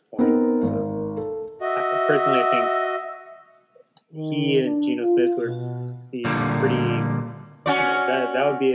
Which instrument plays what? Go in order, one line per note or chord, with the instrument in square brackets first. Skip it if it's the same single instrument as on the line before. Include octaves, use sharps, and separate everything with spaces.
[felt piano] B3 C4 D#4 A#4
G#1 A#4
A4
[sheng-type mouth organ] F#4 D#5 [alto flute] E5
[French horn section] D#3
D4
F4
B2
[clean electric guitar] A#2 D3 F3 G3 A#3
[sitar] C#4 F#4 D5